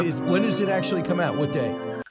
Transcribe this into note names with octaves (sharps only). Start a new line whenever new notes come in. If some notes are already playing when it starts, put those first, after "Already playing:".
Already playing: C3 D#3 F#3
D5
D3 G3 C4 D#5
D5
A#2 A3 C4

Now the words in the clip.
it, when does it actually come out? What day?